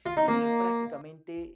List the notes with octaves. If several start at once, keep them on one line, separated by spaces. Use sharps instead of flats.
F4
D#4
A#3